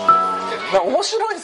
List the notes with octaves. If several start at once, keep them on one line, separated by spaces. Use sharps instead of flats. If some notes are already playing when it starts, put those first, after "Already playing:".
E6